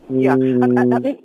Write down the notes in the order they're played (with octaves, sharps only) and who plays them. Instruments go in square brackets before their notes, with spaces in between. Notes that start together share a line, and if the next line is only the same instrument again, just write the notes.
[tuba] C3
B2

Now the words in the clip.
yeah, I, I, mean,